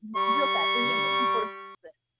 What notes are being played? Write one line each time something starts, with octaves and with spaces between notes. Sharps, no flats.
G3 C#6